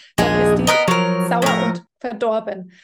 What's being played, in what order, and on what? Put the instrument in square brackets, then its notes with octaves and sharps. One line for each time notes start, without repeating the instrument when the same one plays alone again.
[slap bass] A#1 D#2 [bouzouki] G#3 G#4
[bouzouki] B3 A#4 D#5
[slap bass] F3 [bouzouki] F#3 A#4
[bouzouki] A2 A#4